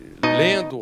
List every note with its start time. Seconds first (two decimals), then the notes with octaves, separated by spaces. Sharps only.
0.23 B2 D#4 D#5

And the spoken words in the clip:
lendo,